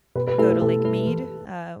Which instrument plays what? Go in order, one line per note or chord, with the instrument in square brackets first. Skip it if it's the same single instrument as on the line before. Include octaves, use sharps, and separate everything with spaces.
[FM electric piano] B2 [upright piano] B4
[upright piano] B4
[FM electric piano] A3 E4 B4 [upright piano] A4
[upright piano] A4
[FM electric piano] B2 [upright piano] A4
[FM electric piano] A3 E4 B4
E3